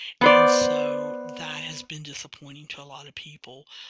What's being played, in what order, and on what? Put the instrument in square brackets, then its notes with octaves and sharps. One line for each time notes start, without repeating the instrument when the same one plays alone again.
[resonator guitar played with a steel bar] B3 C5 D5